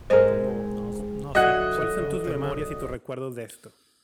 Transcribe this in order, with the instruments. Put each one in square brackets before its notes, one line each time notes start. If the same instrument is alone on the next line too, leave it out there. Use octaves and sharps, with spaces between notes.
[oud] G#2 G#3 C4 [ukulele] A#4 D#5 [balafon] C5
[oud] D3 F#3 [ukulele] E4 F#4 F#5 [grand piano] D#5 F#6